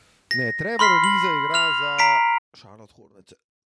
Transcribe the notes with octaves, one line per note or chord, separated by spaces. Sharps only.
A#6
B5 C6 F6 B6 C7
F#7
F6 F7
A#5 B6 C7 D7